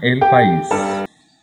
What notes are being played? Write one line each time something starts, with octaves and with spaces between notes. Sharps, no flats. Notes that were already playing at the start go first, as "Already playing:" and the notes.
G4 G5
G2 G3 A4 A5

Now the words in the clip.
el país.